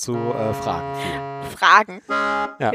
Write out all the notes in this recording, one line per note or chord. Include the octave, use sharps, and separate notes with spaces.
C#3
G#3 C#4 G#4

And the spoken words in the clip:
zu äh, Fragen führen. Fragen. Ja.